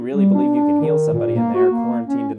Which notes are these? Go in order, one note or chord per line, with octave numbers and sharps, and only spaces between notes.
G3
D4
D4
D#3
A#2
A#3
F#4
A#3
C#4